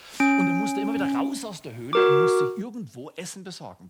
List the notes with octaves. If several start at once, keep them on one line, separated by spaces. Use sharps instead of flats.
C#4 D7
F#4 A#4 D6